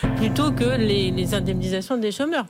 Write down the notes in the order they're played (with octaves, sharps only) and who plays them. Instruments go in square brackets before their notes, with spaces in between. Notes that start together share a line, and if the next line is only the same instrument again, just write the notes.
[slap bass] F1 A2 A3 C4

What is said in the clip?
plutôt que les, les, indemnisations des chômeurs.